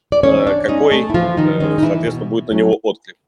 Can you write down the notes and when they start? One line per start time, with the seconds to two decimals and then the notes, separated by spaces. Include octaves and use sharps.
0.12 D5
0.23 E3 C#4 C#5
0.47 D4 D5
0.68 G#3 C#4 D#4 D#5
0.91 A3 A4
1.10 E4
1.14 E3 F3 F4
1.37 D#3 D#4
1.60 D#3 G#3 C#4 D#4
1.78 D#4
1.83 E3 E4
2.07 B2
2.51 F#3 A3 C#4